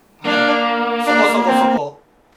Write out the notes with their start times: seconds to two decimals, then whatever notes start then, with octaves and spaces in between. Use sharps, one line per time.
0.25 A#3 D4
1.07 D4
1.47 C4